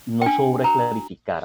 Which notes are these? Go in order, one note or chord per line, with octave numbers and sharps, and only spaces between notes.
G5
D4 G#5
F#4 A#4 A#5